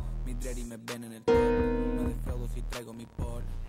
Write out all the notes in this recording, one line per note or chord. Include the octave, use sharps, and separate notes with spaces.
B3 C4 D#4 A#4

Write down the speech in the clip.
Mi dread me ven en el top No defraudo si traigo mi polo